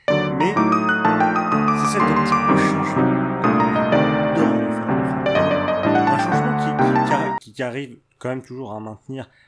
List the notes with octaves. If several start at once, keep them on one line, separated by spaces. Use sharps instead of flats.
D#2 D3 F#3 D5
A#5
A2 F#3 A3 D#4 D6
D#6
F#6
A#1 A#2 A3 D#4 A5
G5
D#6
D2 D3 A3 D#6
D6
D6
D#2 D3 G3 A#3 C6
C6
D6
G1 F#2 D#3 G3 C4
C2 C3 F#3 C4 D#4
C2 A#2 A3 D4 D#6
A#5
D#5
D2 C3 D#3 A3 C4 D5
A#2 A3 C4 D#4
D2 C3 F#3 C4
D5
G1 F#2 D3 D#5
D5
D#5
A1 A2 G3 D4 D#5
F#5
A5
G5
D2 D3 A3 F#5
C2 C3 G3 A#3 D#4 G5
A5
A#5